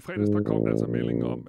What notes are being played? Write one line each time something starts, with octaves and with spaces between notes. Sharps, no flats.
G#2
A1
A#1